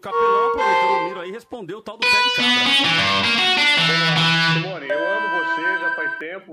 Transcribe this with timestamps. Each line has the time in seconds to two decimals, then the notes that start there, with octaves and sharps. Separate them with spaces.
0.11 A#4 C#6
0.58 G4 C5 A5
2.03 B4
2.39 B3
2.67 C#4
2.85 E3
2.97 G2
3.24 A#3
3.39 F#4
3.58 D4
3.78 E3
4.17 E3
4.90 E4 D5 G6